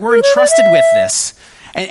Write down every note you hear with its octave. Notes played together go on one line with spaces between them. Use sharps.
A#4
C#5
D5
E5